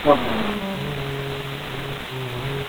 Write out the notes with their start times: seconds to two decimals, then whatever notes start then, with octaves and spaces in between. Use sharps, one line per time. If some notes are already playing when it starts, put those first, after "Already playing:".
0.12 B3
0.23 A#3
0.32 A3
0.43 G#3
0.59 G3
0.76 C#3
0.84 D3
0.94 C#3
1.42 C#3
1.59 D3
1.70 C3
1.77 C#3
2.09 C3
2.26 B2
2.43 C#3